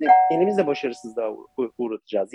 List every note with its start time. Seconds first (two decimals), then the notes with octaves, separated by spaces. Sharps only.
0.06 D5 F5 F#5 A#5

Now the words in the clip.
de elimizde başarısızlığa uğratacağız.